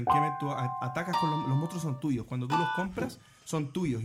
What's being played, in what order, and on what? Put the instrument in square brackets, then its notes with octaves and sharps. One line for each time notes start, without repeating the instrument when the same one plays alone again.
[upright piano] F#5 G5 C6
[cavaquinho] D5 A#5 D6
B4 A5 D6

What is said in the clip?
En Kemet tú atacas con los, los monstruos son tuyos. Cuando tú los compras, son tuyos.